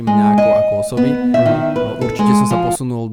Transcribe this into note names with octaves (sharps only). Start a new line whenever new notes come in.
G#3
D#5
B3
E5
D#3
B4
A4
G#3
F3